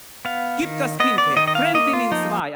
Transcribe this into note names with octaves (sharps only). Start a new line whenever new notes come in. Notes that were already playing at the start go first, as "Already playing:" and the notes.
B3 F5
D#3
B3 D#5
D5
D#3 D#5
D#5
F5
A#3 D#5
F4
F3 D#4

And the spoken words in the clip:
Gib das Kind her, trennt ihn in zwei.